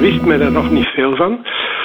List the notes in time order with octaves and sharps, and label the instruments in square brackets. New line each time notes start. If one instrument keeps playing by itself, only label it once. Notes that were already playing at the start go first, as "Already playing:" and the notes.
Already playing: [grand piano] D#2 [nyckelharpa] B3
[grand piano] E3
[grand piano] D#2 [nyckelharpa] B3
[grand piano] A#3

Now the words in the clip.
Wist men er nog niet veel van.